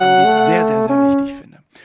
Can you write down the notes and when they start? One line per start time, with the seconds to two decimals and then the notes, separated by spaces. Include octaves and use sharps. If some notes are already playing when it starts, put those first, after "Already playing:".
Already playing: F#3 F#5
0.24 A3
0.89 C#4